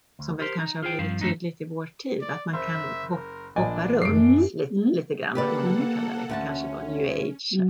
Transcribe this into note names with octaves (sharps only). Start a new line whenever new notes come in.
D2
G4 A#4 C5
D#4
F4 G#4 C5 G5
G2 F3 C4 F5
G2 D#3 F#3 A3 D4 D#4
D5
F#1 C5 E5
A#4
A#1 D4 D5 D#5 G#5
F#2 C7 D7
A#3 G4 A4 B4 D5 F#5
D2 C#4 F#5 A5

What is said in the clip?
som väl kanske har blivit tydligt i vår tid, att man kan hop, hoppa runt Mm, lite, mm. lite grann, man Mm. brukar kalla det kanske då new age, Mm.